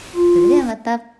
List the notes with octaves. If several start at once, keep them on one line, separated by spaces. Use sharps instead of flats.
F4